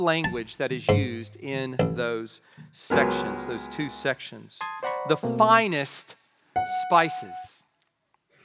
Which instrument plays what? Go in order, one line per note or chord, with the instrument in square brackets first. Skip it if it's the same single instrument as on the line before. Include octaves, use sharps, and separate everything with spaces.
[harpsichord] A5
G#2
A1
[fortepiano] C#2 F#3 G#3 B3 A#4
[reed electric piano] A5 C6 D#6 G#6
C5 D5 F#5 A#5 B5 C#6
B2 A3 A#3 C4
[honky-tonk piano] F#5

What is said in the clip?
language that is used in those sections, those two sections. The finest spices,